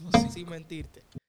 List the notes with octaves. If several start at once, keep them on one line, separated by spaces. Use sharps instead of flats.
A#3